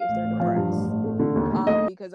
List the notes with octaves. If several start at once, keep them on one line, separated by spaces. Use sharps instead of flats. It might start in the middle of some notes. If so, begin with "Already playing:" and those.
Already playing: F5
A1
A1
F3 F5
G2
A1
A1
A3
D3
D#2
D#2
A3 D#5